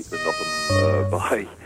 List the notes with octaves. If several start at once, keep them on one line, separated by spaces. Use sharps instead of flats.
D#5
G2 C#5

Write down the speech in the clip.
noch im äh, Bereich